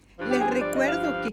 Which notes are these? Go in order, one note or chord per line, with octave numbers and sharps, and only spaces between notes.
G2 F3
G4
G#4
C5
D5
D#5
F5
F5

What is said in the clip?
les recuerdo que